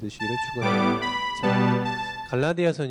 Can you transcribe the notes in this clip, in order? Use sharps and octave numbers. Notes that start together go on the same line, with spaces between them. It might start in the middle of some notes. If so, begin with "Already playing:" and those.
A5
A2 G3 B3 D6
B5
B2 G3 B3 A5
A5